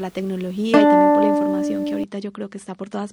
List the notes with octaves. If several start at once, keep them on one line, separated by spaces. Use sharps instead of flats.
D4